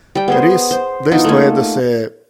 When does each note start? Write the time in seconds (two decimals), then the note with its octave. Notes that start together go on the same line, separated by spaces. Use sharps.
0.15 G3 G5
0.28 B3 G#4 C5
0.71 C5
1.11 E3 B3 D#4 F4
1.24 A3 A#3 G#5